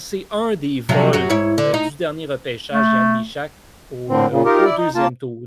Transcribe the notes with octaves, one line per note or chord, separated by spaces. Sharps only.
C3 F3 F#3
F#2 F#3 F#4
G#2 E4 C#5
D3
D#4
A3
A2 D3 C4
A#2 C#3
D#4 F4 G4 A#4
E4 D5
D#4
A#3 F4 A5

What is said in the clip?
C'est un des vols euh, du dernier repêchage, Yann Michak, au, euh, au, deuxième tour.